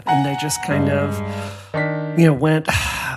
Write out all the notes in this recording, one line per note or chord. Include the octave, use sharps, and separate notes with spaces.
F#5 G#5 A#5
G2 G#3
D#3 D4 B6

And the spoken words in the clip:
and they just kind of you know went